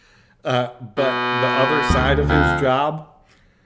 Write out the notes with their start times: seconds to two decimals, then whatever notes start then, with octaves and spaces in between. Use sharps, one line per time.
0.98 B2
1.90 D2
2.29 F2